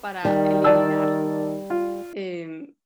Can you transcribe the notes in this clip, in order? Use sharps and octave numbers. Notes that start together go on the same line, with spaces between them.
D#3 G3
D5 A5 E6
F4